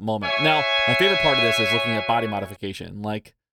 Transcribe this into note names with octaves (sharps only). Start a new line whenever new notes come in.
F#4 C#5 E5 G#5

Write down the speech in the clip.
moment. Now, my favorite part of this is looking at body modification, like